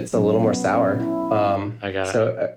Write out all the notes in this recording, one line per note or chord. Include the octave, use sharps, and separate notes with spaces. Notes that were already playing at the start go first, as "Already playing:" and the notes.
B2 F#3 C#4
B3
C#4
E4